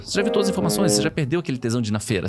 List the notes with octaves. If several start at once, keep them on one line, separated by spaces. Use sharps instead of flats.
A#3 C4 F#4 C5 D#5
G#2